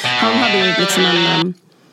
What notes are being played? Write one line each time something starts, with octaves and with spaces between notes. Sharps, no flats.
B2
A2
B2
A3
G3
F#3
E3
F#3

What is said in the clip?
Han hade ju liksom en... Ehm,